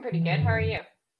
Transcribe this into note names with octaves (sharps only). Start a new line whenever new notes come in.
E3
D3
G2
F#2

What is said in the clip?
pretty good. How are you?